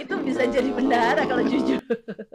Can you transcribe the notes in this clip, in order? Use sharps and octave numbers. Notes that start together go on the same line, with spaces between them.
F1
D1
A#2
G#2
A2
F2
G#1
A1
C2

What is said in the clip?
itu bisa jadi bendahara kalau jujur.